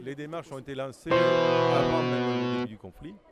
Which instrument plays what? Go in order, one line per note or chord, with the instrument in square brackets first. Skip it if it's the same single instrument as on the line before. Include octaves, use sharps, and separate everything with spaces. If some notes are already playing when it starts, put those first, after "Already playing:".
[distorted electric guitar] B2 [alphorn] E3 [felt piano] C5